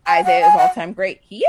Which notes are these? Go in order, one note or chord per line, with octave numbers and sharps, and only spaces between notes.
G#5
F#5
G#5
F#5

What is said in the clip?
Isiah is all time great. He